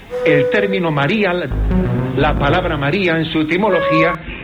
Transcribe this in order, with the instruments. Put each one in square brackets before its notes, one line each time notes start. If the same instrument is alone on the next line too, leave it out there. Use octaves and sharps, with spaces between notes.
[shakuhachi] B4
[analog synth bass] G#1
F#3
B2
C3
G#1
A#1
A#2
[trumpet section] C#5